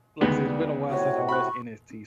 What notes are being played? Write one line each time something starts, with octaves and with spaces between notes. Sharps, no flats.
D2 D#3 G#3 B3
D#2 D5
A2 C3 F#4 C#5
B5 C#6 F#6